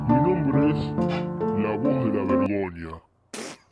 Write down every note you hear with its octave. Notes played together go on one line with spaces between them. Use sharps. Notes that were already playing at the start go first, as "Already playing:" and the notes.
Already playing: D2
D4
D3
F3
A3
C4
C4